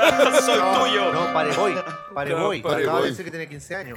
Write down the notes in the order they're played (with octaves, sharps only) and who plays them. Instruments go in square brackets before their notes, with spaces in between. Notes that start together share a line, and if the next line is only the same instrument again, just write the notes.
[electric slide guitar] C4 [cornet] D5 [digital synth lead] F5 [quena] D#6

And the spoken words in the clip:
Soy No, tuyo. No, pare voy. Pare Claro, Acaba de decir que tiene 15 años.